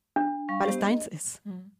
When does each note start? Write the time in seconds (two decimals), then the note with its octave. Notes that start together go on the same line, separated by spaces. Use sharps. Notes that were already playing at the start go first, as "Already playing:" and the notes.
0.16 D4
0.48 G3 F5 C#6
0.64 B3 G4 C5
0.78 D#5